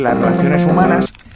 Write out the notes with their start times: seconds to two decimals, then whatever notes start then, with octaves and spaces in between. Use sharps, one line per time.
0.08 C2
0.23 F3
0.39 F3
0.54 F3
0.69 C2
0.84 C3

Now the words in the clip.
las relaciones humanas